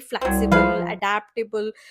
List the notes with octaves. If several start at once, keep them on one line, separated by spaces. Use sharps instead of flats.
C2 F#3 C4
F3 E4 B4 F5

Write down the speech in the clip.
flexible adaptable